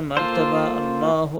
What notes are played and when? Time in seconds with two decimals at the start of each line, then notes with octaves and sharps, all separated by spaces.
0.17 A#3 F4 A4 C5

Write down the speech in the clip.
مرتبہ اللہ